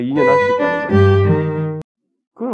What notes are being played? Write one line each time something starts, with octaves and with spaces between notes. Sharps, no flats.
B4
D4
G2 G4
D#3